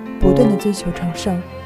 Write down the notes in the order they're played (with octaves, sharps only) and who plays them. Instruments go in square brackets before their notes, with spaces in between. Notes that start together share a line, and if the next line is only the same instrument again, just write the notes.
[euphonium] C#3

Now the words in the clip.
不断的追求成圣，